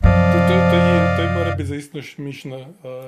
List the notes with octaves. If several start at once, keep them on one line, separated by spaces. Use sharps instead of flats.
F#2 C3 F3 D5 D#5 F5